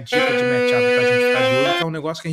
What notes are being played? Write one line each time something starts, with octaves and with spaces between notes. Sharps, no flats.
B3
C4
B3
C4
F4